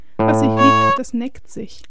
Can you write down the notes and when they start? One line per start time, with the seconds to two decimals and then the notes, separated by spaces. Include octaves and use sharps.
0.19 A2
0.58 C#5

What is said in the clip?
Was sich liebt, das neckt sich.